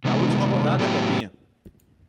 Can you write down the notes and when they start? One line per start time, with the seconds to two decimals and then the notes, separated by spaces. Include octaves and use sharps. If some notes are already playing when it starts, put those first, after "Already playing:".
0.05 C3 D#3 G#3 B3
0.78 A2 F#3 B3 E4 G4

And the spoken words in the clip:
Na última, última rodada. rodada da Copinha.